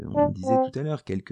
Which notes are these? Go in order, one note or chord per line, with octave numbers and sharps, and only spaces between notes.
D4
C4